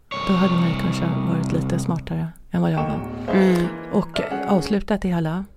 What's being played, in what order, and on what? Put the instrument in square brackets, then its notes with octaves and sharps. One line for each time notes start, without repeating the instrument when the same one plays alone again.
[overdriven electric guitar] C2 C#5
[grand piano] D3 A#3 D#4 G5 C#6 E7
D1 B2
D#4 G#4 B4 C5 E5 F5
E3 A#3
A4 D5 E5 F6
C#4 G#4 F#5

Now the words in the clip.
då hade man ju kanske varit lite smartare än vad jag var. Mm. Och avslutat det hela.